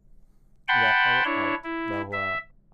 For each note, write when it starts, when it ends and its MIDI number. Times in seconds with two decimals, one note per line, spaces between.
0.68 1.24 78
0.68 1.24 79
0.68 1.24 81
0.68 1.24 83
0.68 1.24 84
1.25 1.55 62
1.25 1.55 64
1.25 1.55 73
1.64 2.01 64
2.12 2.38 76